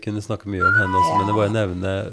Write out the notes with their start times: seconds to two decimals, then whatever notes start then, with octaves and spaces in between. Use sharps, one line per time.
0.61 F6
0.72 F#6
0.84 B5